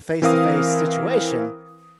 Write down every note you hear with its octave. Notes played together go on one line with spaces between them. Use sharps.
E3 C4 A#4 F5 D#6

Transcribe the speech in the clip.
face-to-face situation,